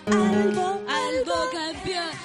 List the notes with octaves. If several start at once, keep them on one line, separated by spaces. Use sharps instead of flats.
G#3
F#3
G#3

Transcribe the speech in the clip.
Albo, Algo cambió.